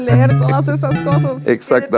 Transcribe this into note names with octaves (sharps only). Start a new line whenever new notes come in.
B2
C#3
D3
E3
D3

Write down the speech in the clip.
leer todas esas cosas. Tiene Exactamente.